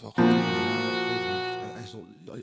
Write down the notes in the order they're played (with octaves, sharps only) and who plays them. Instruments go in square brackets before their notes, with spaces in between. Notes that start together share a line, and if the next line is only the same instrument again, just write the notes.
[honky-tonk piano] A#2 F3 [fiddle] F#4